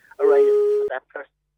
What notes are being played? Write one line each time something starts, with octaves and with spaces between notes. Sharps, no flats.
G#4